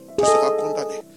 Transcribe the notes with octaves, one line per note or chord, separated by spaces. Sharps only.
G#4 A4 D#5